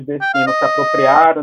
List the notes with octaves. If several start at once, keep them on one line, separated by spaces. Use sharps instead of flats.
G5
F5
D#5